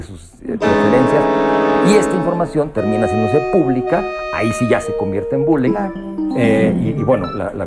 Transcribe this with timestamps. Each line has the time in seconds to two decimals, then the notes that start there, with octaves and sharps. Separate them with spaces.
0.62 D3 E3 G#3 A3 C#4 D#4
2.78 F#4 D#5
3.87 D#5
4.82 A#4
5.67 E4
5.84 D5
5.95 G3
6.18 D#4
6.31 C4
6.44 G#3
6.57 B2
6.71 B1
6.85 D3
6.97 G4
7.12 D5
7.24 E6